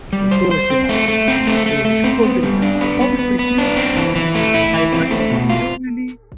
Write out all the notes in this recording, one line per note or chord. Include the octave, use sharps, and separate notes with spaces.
G3
C5
C5
C4
A3
A3
C4
A3
A3
A3
C4
B3
G3
D4
B3
B3
B3
B3
D4
C4
E3
E3
A3
E4
E3
C4
A3
B2
F4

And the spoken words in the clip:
eh, todo ese margen. yo pondría a Paulo Prigioni, a Emanuel Ginobili,